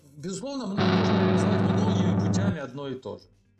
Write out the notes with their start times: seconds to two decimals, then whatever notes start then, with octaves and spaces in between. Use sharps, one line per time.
0.78 F2 G#2 F#3